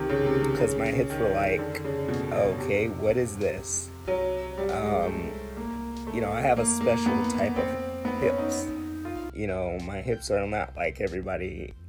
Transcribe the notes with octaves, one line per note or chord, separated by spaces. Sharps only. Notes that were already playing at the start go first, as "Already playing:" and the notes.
Already playing: C3 D#3
C#3
C3
C3
C#3
D#3
D3
C#3
B2
C3
F#3
G3
G#3
A3
A#3
A3
A#3
A#3
B3
C4
B3
C#4
D#4
F4